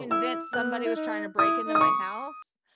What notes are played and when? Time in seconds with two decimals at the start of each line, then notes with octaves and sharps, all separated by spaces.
0.10 E4 E6
0.53 B3 F#6
0.85 E4
0.96 D#4
1.38 E4 D#6
1.67 D#4
1.75 D#6
1.81 C#6